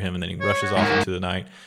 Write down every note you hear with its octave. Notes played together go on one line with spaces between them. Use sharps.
C#5
F#4
G#2 A#3